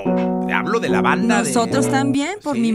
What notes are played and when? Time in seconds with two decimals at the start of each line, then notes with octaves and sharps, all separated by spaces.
0.05 F#3 B3 F#4 C#5
0.88 F#3 B3 F#4 C#5
1.71 B2 A3 D4 A4 C#5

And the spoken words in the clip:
hablo de la banda de- Nosotros también, por Sí, mi sí.